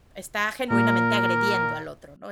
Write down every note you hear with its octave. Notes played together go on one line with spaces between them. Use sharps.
A#2 A#4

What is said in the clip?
está genuinamente agrediendo al otro, ¿no?